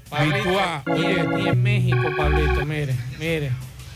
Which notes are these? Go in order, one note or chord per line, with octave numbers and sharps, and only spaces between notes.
D5 G5 C6
E3 C#4 F5
B2
F#4 G5 G#5
C2